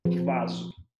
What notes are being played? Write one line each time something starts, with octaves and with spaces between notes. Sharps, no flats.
F3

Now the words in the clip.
vaso